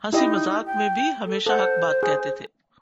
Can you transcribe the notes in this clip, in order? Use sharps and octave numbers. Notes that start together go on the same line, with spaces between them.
D#4 E4 G4 D#5
G5
A4
A4 C5 F#5
G#4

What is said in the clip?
ہنسی مذاق میں بھی ہمیشہ حق بات کہتے تھے۔